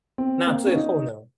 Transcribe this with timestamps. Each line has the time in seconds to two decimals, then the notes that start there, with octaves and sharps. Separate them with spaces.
0.18 C4
0.47 A#3
0.67 C#4
0.75 D#4